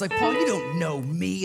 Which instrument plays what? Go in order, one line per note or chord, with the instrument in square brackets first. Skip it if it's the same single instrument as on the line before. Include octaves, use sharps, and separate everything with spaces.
[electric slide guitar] A4
D#4
B4